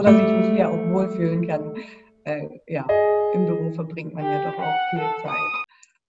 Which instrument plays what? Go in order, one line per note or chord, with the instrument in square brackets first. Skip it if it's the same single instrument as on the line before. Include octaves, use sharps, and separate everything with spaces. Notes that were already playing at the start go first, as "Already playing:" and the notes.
[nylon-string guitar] G3 A3 G4
[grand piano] G#4 D#5
[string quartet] G4
F#5
A4
D#6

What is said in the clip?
dass ich mich hier auch wohlfühlen kann. Äh, ja, im Büro verbringt man ja doch auch viel Zeit.